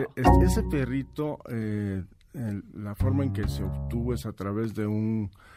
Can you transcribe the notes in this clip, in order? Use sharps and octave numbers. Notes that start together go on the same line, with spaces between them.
B1 F#2 F3 C#4 F#4 A#5
G2
C#2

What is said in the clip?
E, ese perrito, eh, la forma en que se obtuvo es a través de un